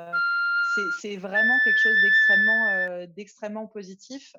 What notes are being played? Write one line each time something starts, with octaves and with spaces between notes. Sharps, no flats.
F6
A6